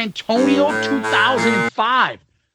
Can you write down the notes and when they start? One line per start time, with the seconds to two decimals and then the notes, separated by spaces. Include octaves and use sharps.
0.35 G2
0.68 A2
1.03 A2
1.37 A#2